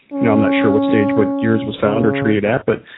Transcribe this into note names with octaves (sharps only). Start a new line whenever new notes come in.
C#4
C#3